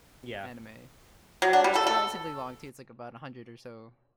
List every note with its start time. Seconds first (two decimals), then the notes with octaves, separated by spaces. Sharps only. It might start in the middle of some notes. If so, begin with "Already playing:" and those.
1.42 F#3
1.53 D4
1.64 G3
1.75 A4
1.87 A4